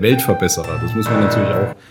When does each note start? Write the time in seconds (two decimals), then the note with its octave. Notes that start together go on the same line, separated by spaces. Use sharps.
0.12 G5
0.64 A#2 A5 E6
1.06 G#1 F2 D3 D#3